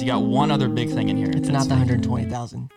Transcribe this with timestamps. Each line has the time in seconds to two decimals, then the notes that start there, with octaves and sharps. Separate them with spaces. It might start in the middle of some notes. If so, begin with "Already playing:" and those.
Already playing: C4
0.14 G#3
0.39 D#3
0.65 D#3
0.92 C4
1.17 D#3
1.43 C4
1.68 F#2
1.94 A3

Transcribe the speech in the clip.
You got one other big thing in here. It's not the 120,000.